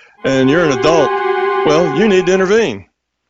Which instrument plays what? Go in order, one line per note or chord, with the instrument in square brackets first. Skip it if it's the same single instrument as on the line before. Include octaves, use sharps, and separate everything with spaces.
[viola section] F#4 G4 F#5 G#5 C6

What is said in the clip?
and you're an adult well, you need to intervene.